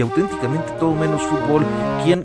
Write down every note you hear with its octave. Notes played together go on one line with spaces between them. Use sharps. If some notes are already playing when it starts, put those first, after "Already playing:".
G4
D#4
A#2
G#3
G4
D#4
A#2
G#3
C#3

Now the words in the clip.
auténticamente todo menos fútbol. ¿Quién,